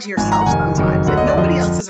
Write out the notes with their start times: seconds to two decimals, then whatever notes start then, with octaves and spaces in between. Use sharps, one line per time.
0.17 G#1 G#2 F3 G#5
0.32 A#5
0.41 F#5
0.46 F1 F2 D#3 G#5
0.77 F#1 F2 D#3 F#3
1.07 D2 D3 F#3 F#5
1.17 D#5
1.27 D5
1.37 F2 D3 F3 D#5